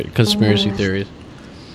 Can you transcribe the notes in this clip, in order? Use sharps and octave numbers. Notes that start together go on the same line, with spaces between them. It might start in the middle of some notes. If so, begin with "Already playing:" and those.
G#3
G3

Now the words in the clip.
conspiracy theories.